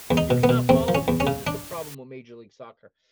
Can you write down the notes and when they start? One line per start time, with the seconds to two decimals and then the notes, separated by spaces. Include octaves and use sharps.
0.11 E2
0.17 D#4
0.30 B2
0.44 B3
0.49 B2
0.69 E2 C4
0.88 F3
0.95 C#4
1.08 E2
1.20 C#4
1.27 C#3
1.47 D4